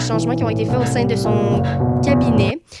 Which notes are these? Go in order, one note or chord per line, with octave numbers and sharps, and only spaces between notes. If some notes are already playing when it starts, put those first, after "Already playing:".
Already playing: B1
E3
A2
C2
G3
A#2
F#1
B2
E2
A2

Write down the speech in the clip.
changements qui ont été faits au sein de son cabinet.